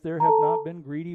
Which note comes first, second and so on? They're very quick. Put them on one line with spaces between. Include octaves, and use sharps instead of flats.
A#5 A5 A4